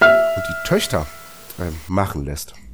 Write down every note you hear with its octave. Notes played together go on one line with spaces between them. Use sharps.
E5 F6